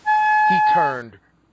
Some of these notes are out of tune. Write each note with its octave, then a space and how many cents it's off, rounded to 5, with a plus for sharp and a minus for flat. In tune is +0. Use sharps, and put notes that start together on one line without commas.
G#5 +45